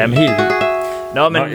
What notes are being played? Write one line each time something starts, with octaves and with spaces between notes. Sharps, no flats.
E5
G#4
F#4
G#4
E5